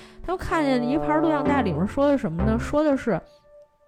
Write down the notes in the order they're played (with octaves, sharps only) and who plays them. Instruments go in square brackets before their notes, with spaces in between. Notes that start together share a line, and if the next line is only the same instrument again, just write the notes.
[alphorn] D3
[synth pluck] F2 C4 G4
C#2 C3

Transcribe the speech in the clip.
他们看见一盘录像带里面说的什么呢？说的是。